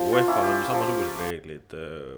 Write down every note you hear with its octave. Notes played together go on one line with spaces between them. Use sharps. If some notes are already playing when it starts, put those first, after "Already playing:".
Already playing: F3
F4
A#3 C#4 E4
G4
F3 G4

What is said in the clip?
okay,, UEFA-l on ju samasugused reeglid.